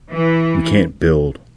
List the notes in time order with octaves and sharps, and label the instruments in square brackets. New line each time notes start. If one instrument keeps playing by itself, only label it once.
[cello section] E3